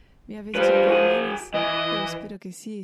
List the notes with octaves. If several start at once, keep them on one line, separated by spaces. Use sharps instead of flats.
F3 G3 B4
F#4 G#4
E3 D#5